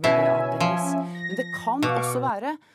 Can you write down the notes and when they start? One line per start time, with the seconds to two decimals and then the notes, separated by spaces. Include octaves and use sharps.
0.04 B2 C#4 E4 E5 G#5
0.60 F3
1.15 A#6
1.83 B2 F5 C#6 D6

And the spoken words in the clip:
bør det avdekkes. Men det kan også være